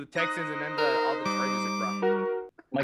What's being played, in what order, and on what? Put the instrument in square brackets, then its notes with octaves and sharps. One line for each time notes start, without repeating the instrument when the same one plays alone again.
[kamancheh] D#4 C5 [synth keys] D#6 F#6 A#6
[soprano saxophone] A#4
[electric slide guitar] G3 [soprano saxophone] D6
[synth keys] F#4 A#4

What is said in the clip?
the Texans and then the all the charges are dropped? My